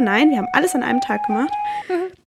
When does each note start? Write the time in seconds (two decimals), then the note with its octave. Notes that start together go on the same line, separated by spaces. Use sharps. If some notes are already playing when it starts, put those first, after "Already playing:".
Already playing: F#5
0.87 G5
1.08 G#5
1.23 G#5
1.29 G5
1.44 G5
1.50 G#5